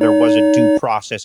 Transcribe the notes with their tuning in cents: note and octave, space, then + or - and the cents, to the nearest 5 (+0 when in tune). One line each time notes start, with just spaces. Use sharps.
D#4 +0 C#5 +40